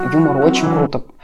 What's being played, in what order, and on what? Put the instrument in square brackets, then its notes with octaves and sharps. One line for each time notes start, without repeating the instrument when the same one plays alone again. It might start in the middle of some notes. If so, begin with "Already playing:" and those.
Already playing: [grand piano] F#3 [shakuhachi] F#4
[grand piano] F#3 [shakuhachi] C4
[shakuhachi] E4
[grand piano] E3
[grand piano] F#3 [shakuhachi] D4